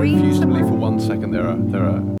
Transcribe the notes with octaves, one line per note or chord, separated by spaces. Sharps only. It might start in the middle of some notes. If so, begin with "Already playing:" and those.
Already playing: G2 D3
F#3
C4
A2
A2
A2
A#1
G2
G2